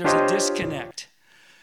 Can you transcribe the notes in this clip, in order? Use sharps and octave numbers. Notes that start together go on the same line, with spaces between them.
D4 F4 G4 C5 C#5 D#5